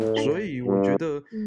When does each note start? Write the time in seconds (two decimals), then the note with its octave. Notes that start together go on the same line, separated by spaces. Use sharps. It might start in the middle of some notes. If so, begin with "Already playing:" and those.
Already playing: A2
0.66 G2